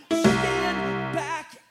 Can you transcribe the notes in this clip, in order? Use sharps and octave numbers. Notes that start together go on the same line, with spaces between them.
E4
C2